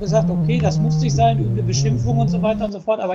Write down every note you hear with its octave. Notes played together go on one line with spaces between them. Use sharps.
D#3
F3
F3
D#3
F3
D#3
D#3
C#3
A#2
A#2
A#2
C#3
A#2
C#3
F3
G#3